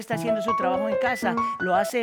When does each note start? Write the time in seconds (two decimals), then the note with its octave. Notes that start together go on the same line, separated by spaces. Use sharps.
0.12 E3
0.27 E5
0.48 C#6
0.61 C4
0.74 C#5
0.92 C5
1.06 B6
1.22 A#3
1.37 C#6
1.60 F#6
1.75 E5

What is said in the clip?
está haciendo su trabajo en casa lo hace